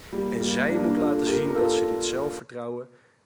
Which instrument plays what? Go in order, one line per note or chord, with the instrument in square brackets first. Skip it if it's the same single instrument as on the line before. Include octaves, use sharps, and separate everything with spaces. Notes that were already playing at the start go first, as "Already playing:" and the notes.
[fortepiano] G3 A#3
G3 A#3
A#3 D4
F4 A4
G4 A#4
A#4
F4 A4